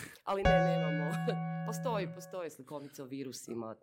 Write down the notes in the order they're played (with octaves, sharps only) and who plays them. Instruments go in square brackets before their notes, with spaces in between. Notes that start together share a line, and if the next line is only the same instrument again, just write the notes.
[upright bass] E3 [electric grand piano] C#5 F#5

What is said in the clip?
Ali ne, nemamo. postoji, postoje slikovnice o virusima.